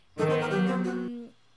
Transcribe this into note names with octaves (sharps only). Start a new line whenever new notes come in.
D#3 A4
C5
A#4
F#3 G4
C4
F#4